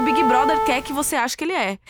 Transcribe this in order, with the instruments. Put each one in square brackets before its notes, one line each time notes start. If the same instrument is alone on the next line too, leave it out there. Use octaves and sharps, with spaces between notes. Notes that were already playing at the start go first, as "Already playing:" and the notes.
Already playing: [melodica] A4